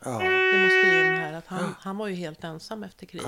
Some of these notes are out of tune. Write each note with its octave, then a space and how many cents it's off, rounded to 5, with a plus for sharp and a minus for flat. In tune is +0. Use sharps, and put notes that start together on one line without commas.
F#4 +20